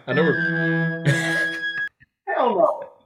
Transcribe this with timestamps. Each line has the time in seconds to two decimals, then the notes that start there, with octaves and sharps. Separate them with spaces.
0.11 F3 A6
0.22 G#6
0.31 E3 G6
0.45 G#6
1.04 E3 G#6
1.24 G#6